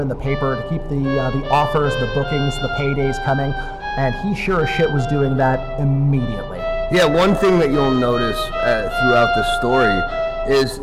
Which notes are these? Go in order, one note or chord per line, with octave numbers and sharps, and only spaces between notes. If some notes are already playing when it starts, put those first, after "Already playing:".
D5
C#5
D5
C5
F5
G5
G#5
G5
F5
E5
D5
E5
E5
E5
D#5
D#5
E5
F5
F5
E5